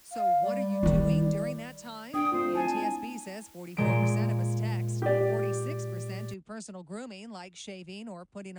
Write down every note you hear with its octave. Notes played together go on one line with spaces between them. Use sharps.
F5
G3 D5
D#3 E4
D4 G5 D#6
A3 C4 F4 C5
E4 G#5 A5
A#2 G#3 D7
G4 D5